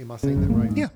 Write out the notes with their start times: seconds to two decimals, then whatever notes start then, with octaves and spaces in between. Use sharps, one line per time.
0.23 C#3
0.36 G#1 F#2
0.50 D1 A2 A#3
0.69 G#2